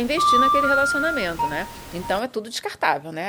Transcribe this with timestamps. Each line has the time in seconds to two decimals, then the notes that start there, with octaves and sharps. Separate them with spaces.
0.17 D6
0.63 F6
1.39 A#5